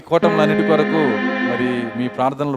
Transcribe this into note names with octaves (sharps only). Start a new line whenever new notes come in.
G#3 C4 F4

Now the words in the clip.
కూటములన్నిటి కొరకు మరి మీ ప్రార్థనలు